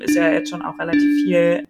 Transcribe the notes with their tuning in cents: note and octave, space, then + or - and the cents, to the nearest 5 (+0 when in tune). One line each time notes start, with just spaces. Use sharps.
D4 +25
D4 -10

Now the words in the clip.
Ist ja jetzt schon auch relativ viel.